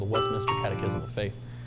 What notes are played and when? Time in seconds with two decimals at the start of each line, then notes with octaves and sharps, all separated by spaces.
0.13 G4 E6 F#7
0.48 D3 A#5 C#6
0.69 F3 G3 D4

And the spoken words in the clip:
the Westminster Catechism of Faith.